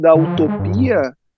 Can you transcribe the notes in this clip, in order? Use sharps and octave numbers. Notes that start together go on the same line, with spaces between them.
D3
F3
G#2
G#3
G2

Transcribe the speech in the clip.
da utopia,